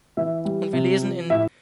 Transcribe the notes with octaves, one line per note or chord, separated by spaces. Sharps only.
E3 E5
G3
C3
F3
A2 E5